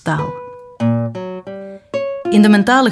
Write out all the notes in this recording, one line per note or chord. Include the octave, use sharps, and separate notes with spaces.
B4
A#2
F#3
G3
C#5
F4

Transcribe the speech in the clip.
taal. In de mentale